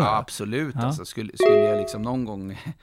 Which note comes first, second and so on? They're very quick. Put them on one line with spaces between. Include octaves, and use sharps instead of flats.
F#4 E5 G#4